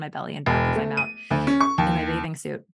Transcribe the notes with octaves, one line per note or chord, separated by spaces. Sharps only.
E1
A3
D#7
D2
C#4
C#6
D#2